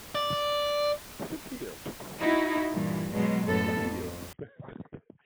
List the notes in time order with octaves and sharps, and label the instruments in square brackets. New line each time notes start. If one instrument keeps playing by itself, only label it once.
[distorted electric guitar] D5
[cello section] D#4 E4 F#4
G2 A#2 E3
B2 F#3 G#3
F#2 A2 B3 A4
F2